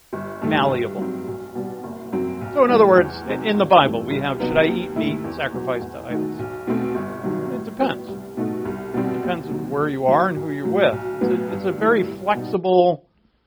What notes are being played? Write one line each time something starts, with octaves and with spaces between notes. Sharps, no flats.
G1
G2 D#3 A3
G2
F#3 C4
B1
B2 G3
F#1
F#2 F#3 C4
B1
A2 E3 G3
E2
C3 F#3 C4 D#4
A1
G2 E3 A3 C4
C2
C3 F#3 B3 D#4
D#2
D#3 A3 E4
E2
B2 F#3
E2
D#3 A3 D#4 F#4
B1
B2 A3 C4
G1
G2 D#3 F#3
A2
G3 B3 F#4
C2
B2 A3 D#4 F#4
C2
B2 G3 C4
D#2
D#3 F#3
D#2
D#3 F#3
B1
A2 F#3
B1
A2 F#3 B3
G2
D#3 A3 E4
C2
B2 G3 D#4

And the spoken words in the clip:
malleable. So, in other words, in the Bible, we have should I eat meat sacrificed to idols? It depends. It depends on where you are and who you're with. It's a, it's a very flexible